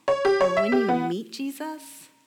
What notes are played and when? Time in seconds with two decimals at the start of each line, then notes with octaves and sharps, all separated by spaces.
0.08 C#5
0.25 G4
0.41 C#5
0.57 E5
0.72 G4
0.89 B3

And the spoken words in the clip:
or when you meet Jesus,